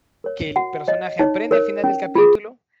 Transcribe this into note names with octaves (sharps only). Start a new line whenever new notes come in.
A#4 C#5
F#4 F#5
C#5 D#5
D#4 C#5
A#4 C#5
C#4
F4 G#4